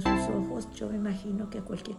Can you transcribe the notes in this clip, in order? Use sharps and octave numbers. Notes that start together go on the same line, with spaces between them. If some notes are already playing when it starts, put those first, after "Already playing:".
C2 C4 E4 A5 C7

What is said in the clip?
sus ojos yo me imagino que a cualquier